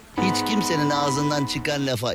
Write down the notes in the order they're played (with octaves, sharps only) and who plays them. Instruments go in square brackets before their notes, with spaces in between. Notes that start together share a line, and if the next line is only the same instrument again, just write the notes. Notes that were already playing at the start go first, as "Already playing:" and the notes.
[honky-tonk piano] G#2 [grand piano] B3 [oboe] B5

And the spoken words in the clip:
hiç kimsenin ağzından çıkan lafa